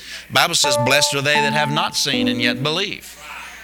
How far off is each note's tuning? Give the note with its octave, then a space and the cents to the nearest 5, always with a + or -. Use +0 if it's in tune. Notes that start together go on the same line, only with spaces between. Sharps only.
D5 -5 A5 +0
A3 +0 A5 +0
B3 +0 D4 -5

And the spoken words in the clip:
Bible says, Blessed are they that have not seen and yet believe.